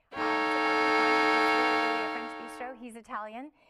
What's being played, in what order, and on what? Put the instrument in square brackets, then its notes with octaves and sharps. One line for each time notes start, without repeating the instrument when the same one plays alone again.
[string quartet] D#4 A4 C#5 F5 G5